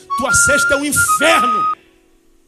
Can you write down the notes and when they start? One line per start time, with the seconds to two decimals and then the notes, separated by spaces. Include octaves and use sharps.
0.10 C#6
0.27 F6
0.95 F6
1.07 D#6
1.19 F6
1.29 D#6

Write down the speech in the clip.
Tua sexta é um inferno.